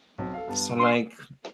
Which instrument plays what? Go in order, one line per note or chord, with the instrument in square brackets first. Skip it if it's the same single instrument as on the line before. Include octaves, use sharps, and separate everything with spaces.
[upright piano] B1 C4
A4 F5
G2 B3 A5
[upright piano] D4 C#6 F6 [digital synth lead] C6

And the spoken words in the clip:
So like,